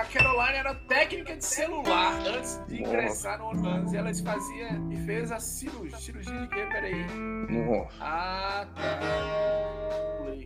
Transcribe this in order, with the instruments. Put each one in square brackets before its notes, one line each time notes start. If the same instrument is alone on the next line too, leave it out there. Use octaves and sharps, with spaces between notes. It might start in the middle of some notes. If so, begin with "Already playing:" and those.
[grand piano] E7
[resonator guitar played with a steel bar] G3 E4
[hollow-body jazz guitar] D3 F3 F#3 G#3 E4
C#4 B5 C6
E3 C#4 E4
[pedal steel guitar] B3
G4
A5
F3
A3
D#3
[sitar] G2 A#2 D#3
D#3 G#3 A#3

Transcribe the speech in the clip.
a Caroline era técnica de celular antes de Nossa. ingressar no OnlyFans. E ela fazia e fez a cirurgia. Cirurgia de quê? Peraí. Nossa, Ah, tá, entendi. Pulei